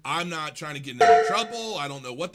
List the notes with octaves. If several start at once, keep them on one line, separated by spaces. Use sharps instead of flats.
A4 F5 E6 F#6 A6 A#6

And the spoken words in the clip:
I'm not trying to get in any trouble. I don't know what